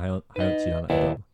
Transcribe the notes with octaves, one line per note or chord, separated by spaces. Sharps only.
D#4 B4 D#5
D#2 E4 B4 D5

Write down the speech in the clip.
还有还有其他哪一段吗？